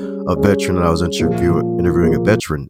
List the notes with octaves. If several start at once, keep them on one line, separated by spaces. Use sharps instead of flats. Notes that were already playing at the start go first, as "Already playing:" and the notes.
Already playing: G3 C#4 G#4
G3 C#4 G#4
A#2 F3 A#3 F4
A#2 F3 A#3 F4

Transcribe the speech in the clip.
a veteran and I was interviewing interviewing a veteran,